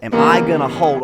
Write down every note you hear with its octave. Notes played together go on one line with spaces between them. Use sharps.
C#3 E3 G3 A#3 B3 D#4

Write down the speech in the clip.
Am I to hold